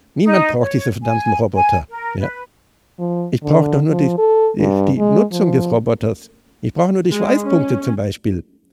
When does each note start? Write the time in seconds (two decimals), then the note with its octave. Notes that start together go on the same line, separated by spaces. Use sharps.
0.25 D#4
0.59 C#5
1.02 G#5
1.54 G#5
1.89 A#4
2.21 B4
2.99 F3
3.43 D3
3.89 F3
4.18 A4
4.60 G2
4.98 G#3
5.32 F3
7.12 G#3
7.43 C#4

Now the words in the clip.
Niemand braucht diese verdammten Roboter. Ja. Ich brauche doch nur die, die, die Nutzung des Roboters. Ich brauche nur die Schweißpunkte zum Beispiel.